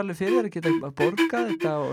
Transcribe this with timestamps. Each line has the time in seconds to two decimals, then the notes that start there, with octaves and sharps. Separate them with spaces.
0.27 F4
0.64 E4
1.00 F4
1.18 E4
1.37 F4
1.48 E4
1.60 F4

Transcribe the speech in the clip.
alveg fyrir þér að geta borgað þetta og